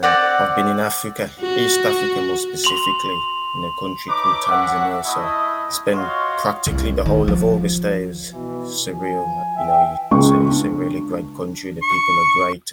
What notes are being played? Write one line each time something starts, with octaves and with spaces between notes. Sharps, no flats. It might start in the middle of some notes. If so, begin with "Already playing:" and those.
C4 D5 F#5
F#4
C6 F7 F#7
A3 D#4 B4 C#5 D6
C#4 F#4 E5 F#5
A3 E4 D#5
F4 F#4 C#5 D#5 F5 C6
C2
D#3
F3
B2 E3
F3 G#5
E3 E5 G5
C#2 G#3 C#6
D4
C#6